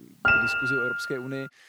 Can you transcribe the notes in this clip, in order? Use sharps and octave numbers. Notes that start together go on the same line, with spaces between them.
F6 E7